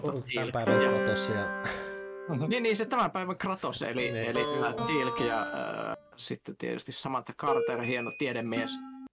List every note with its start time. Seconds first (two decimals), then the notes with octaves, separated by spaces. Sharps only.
0.67 G3 C4
3.98 C#5
4.35 D3
4.78 A#3
5.18 D4
7.48 A#4
7.83 D#7
8.56 C4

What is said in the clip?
Tämän päivän ja, Kratos ja... niin, niin, se tämän päivän Kratos, eli, niin, eli Tilk ja äh, sitten tietysti Samantha Carter, hieno tiedemies